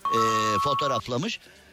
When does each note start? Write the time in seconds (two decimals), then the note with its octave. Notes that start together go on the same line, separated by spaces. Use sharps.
0.05 C#6
0.17 E6
0.29 C#6